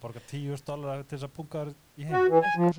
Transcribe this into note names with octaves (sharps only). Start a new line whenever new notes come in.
F#4
E3
G#5
F3